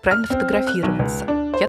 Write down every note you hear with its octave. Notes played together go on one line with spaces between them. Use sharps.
F6
C4
C4
F#6
B1
C#2
D4
C5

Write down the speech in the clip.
правильно фотографироваться. Я